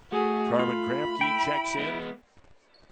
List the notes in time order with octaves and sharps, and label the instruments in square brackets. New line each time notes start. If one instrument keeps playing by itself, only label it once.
[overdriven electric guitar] A3 [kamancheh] F#4 G#4
[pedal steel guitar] F4 [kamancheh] B5
[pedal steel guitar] E4 G5
[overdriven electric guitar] G#3 B3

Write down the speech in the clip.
Carmen Gramke checks in.